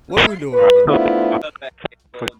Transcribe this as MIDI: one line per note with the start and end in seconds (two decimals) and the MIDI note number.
0.53 0.82 71
0.86 1.38 57
0.86 1.38 59
0.86 1.38 62
0.86 1.38 64
0.86 1.38 65
0.86 1.38 72